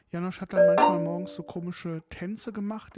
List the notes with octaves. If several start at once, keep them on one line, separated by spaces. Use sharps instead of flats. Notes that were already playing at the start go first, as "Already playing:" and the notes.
B4 D5
D4 F4 A#5